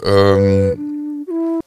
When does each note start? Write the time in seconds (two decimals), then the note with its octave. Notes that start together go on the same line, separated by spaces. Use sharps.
0.10 B4
0.27 B4
0.77 D4
1.27 F#4
1.31 E4